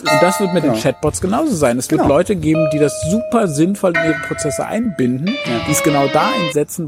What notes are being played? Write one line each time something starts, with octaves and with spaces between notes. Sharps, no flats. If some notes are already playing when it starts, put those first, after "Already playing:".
D#5 F5 A5 D#6 F6
D#5
E5 F#6 A#6 C7 D7
D5
E3
C#5
D#4
C5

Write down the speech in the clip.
ist, Und das wird mit genau. den Chatbots genauso sein. Es wird Genau. Leute geben, die das super sinnvoll in ihre Prozesse einbinden, Ja. die es genau da einsetzen,